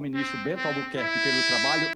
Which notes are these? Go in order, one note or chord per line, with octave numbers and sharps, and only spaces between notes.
C4
C4
E4